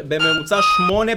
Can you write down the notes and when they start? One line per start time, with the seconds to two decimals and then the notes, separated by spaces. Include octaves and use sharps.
0.20 F6
0.57 D#6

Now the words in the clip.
בממוצע שמונה